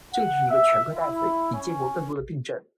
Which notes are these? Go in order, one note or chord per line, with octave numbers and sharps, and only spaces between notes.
F#5
E5
E4
C#4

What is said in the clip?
这个就是一个全科大夫的，你见过更多的病症，